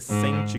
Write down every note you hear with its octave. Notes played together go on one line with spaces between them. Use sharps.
G#2